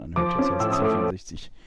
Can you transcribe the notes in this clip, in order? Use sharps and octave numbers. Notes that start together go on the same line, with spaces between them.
F3 D6
C#4
A2 E6
D#6
A3 D6